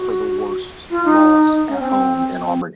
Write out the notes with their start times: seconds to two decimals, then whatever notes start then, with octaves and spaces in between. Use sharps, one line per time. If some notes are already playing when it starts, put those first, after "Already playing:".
Already playing: F#4
0.91 F4
1.05 D#4
1.68 C#4
1.79 C4
2.39 C4